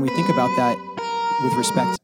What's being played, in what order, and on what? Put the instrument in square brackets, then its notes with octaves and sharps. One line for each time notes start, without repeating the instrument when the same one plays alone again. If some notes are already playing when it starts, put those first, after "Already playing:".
Already playing: [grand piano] A#3 C4
[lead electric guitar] B4
[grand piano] G3
F#3
G3
[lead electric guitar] A#4
[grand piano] A3
G3
F#3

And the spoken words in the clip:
we think about that with respect